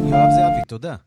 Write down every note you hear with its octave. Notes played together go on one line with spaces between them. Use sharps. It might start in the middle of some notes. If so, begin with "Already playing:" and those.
Already playing: D3 F3 A3
F5